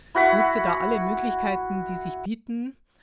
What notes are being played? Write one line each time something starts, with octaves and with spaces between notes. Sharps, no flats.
E4 F#4 F#5 B5